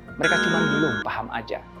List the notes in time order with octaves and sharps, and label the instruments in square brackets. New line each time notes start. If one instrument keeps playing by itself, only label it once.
[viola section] G#3 A#3 F#4 [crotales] F6 F#6 G#6